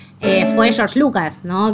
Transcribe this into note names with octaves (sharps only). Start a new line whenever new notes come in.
A3 C#4 D4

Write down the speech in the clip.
eh, fue George Lucas, ¿no?